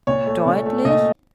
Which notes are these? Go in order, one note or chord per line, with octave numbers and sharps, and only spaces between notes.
A#2 C#5
A3
A#2
A3
A#2 D#5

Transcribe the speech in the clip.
deutlich